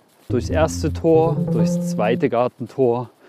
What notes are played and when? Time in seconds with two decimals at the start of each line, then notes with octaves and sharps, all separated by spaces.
0.30 G#2
0.40 E2
0.51 F2
0.62 F2
1.15 C3
1.27 D3
1.36 F3
1.48 E3
1.59 F3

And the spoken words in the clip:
durchs erste Tor, durchs zweite Gartentor,